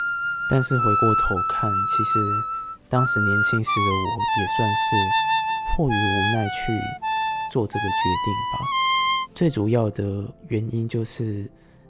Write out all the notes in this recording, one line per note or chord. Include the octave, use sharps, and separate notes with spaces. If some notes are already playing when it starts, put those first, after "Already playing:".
Already playing: F6
F6
E6
F6
E6
E6
F6
D6
C#6
C6
A#5
A#5
A5
G#5
A5
G#5
G5
F#5
A5
G#5
A5
A#5
B5
C#6
C6